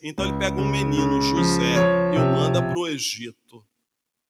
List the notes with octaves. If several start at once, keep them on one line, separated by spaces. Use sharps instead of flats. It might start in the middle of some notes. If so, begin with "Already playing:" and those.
C#2
C#3
C#3
F3
F3 C#5
C3
C3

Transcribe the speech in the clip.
Então, ele pega um menino, José, e o manda para o Egito.